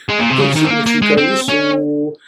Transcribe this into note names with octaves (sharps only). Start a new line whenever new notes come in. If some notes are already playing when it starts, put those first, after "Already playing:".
G#3
A#2
C3
C#3
D#3
C4
A#3
A#3
G#3
C4
C#4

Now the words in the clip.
Então, o que, significa isso?